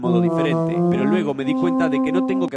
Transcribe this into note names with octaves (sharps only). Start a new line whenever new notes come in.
F3
E3
E3
F3
G#3
C4